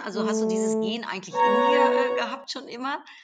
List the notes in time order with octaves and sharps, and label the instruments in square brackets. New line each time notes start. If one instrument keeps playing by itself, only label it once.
[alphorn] A3
[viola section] B3 C#5 A#5 [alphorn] B4